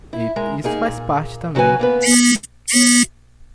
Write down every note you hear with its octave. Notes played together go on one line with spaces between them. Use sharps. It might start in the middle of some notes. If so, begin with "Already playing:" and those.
E4
G#3 A#4
A#3 D#4 G#4
A#2
C#3 F#3 F#4 B4 G#5
A#3 B3 B4